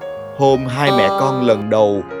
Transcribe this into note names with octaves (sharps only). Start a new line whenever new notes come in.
G3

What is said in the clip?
hôm hai mẹ con lần đầu